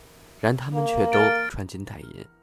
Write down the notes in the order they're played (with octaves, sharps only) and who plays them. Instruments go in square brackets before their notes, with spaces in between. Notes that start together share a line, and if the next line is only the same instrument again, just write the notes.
[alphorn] A#3
[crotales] F6 A6 D7